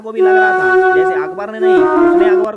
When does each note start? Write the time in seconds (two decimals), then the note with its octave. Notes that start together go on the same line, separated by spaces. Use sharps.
0.17 F#4
1.60 F#4
1.77 D#4
1.97 F4
2.15 F#4